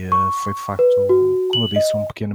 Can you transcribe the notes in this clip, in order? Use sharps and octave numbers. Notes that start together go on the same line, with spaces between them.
C#6
B4
F#4
F#7
D#5